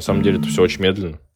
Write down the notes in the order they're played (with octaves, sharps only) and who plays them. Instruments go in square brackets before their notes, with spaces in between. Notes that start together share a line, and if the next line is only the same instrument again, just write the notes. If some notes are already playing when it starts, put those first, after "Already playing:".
[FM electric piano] D3 D#3 G#3 A3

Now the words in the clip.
самом деле это все очень медленно.